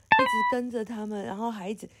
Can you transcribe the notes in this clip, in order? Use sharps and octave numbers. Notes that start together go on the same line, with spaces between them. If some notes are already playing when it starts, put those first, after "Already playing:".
A5
C5
B5